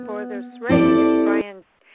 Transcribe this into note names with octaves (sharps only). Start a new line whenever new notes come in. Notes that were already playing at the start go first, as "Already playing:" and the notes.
Already playing: B3
G3 C4 E4 A4 D5